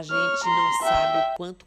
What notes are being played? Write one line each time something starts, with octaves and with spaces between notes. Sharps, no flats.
C#5 F6
A#5 C6
E5 G5